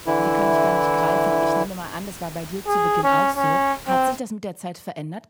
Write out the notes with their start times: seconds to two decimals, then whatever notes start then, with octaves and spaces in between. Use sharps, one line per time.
0.06 D3 E3 E4
2.67 G#4
3.03 C#4
3.36 C#4
3.87 C4